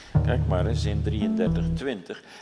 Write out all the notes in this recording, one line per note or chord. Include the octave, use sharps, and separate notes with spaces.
D#2 A2 D3 D#3
A3
D1 E3